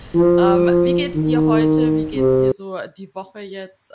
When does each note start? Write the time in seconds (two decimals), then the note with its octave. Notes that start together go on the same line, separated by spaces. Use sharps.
0.15 F3
1.15 D#3
2.15 C3